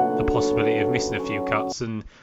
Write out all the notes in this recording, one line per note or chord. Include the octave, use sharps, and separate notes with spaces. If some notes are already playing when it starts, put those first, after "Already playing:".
Already playing: D3 F#3 B3 F#5
F#3 B3
C#3
F#3 C#4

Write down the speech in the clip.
the possibility of missing a few cuts, and